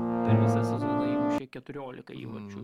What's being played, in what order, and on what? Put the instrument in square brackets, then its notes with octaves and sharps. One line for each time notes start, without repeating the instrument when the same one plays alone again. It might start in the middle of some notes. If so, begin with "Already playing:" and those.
Already playing: [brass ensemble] A#2 F3 A#3
[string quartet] A2
[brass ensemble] A#2 F3 A3 D4